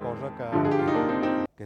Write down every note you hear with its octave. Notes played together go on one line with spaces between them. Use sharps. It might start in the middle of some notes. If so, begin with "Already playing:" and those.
Already playing: F2 D#3 G#3 C4
G2 D3 F3
G#4
G4
F4
D#4
A#3 D4
C4 D#4
C4 D#4